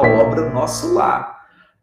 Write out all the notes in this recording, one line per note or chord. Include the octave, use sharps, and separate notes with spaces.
A#1 B6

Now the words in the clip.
obra Nosso Lar.